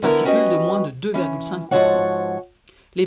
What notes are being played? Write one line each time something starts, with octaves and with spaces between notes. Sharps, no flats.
D3 B3 E4 A#4
C#4 F#4 G4 B4 D#5
E3 C#4
G#2 F3 F#4 A4 C#5 F#5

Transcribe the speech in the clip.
particules de moins de 2,5 microns. Les